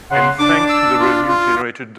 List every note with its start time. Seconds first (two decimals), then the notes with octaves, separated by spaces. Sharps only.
0.11 C#3 F#5 C6
0.39 D4 D6
0.69 E6
1.00 F4
1.28 F4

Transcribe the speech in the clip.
And thanks to the revenues generated